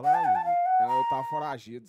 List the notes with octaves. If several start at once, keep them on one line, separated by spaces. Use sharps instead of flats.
F#5
A5
F#5
A5
F5
F#5
A#5